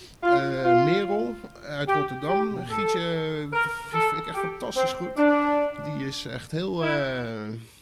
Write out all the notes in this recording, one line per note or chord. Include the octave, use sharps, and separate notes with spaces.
F4
F4
G4
G4
A4
A#4
A4
G4
C4
D4
E4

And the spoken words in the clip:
Eh, Merel uit Rotterdam. Gietje, die vind ik echt fantastisch goed. Die is echt heel, eh,